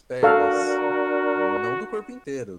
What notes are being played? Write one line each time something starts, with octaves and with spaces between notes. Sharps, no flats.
D4 F#4 A4 A#4 F5